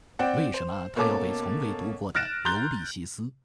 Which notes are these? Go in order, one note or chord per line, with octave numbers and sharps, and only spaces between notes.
C4 D5 F#5 G5
C5
B2 A#3 C#4 A4 D6
F6 F#6 A6 A#6 D7 E7
A#5 C6 F#6 G6 A6 G7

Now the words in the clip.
为什么他要为从未读过的《尤利西斯》